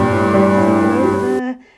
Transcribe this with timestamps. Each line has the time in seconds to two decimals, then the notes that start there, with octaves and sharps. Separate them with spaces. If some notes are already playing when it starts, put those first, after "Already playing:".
Already playing: G2 A#2 G3
0.12 A2
0.34 G3
0.57 A2
0.80 G3
1.03 G4